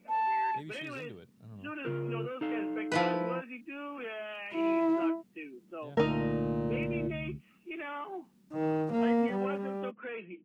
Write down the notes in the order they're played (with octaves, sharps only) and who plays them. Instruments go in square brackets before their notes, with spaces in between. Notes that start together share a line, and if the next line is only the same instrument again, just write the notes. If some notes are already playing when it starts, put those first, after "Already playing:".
[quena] A5
[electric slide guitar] C#3 F4 A#4
D#4 A4 F5
[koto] F3 E4 B4
[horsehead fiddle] E4
[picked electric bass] C2 D3 A3 [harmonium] A#2 [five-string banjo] D#4 A#4
[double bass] D#3
A#3
G3